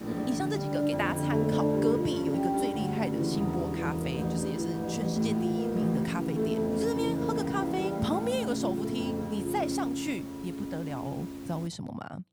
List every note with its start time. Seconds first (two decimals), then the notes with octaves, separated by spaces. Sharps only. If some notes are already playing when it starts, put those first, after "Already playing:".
Already playing: A#1 A2 E3
0.11 A#1
0.32 D3
0.52 G3
0.72 D4
0.92 F2
1.12 D3
1.32 A3
1.53 D4
1.73 G2
1.92 F3
2.13 C#4
2.33 G4
2.53 G2
2.73 D2
2.93 C#3
3.14 E3
3.34 E1
3.54 G2
3.74 E3
3.94 A#3
4.14 A1
4.34 G2
4.55 E3
4.75 A1
4.95 A1
5.16 A2
5.35 F3
5.55 A#3
5.76 A1
5.96 C#3
6.16 E3
6.36 A3
6.56 F2
6.77 C#3
6.96 E3
7.17 A#3
7.36 C#2
7.57 E3
7.77 G3
7.97 A2
8.17 A2
8.38 C#3
8.58 F3
8.77 A3
8.98 F2
9.18 C#3
9.38 F3
9.59 C#4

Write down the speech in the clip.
嗯，以上这几个给大家参考。隔壁有一个最厉害的星波咖啡，就是也是全世界第一名的咖啡店。你在那边喝个咖啡，旁边有个手扶梯，你再上去也不得了哦。知道为什么吗？